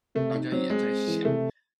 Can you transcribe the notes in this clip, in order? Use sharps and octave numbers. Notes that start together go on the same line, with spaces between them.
C3 A3
D#4
F#3 C4
G#3 C4
C4
E3
C3 A3